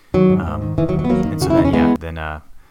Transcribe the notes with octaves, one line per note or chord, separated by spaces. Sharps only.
D#3 F#3
G#2
G#2
D#3
D#3 E3
F#3
D#2
F#3
B3
D#2 F#3 A#3
D#3
C#3 F#4
E4
D#2 D#4
C#4
E3 G#3 B3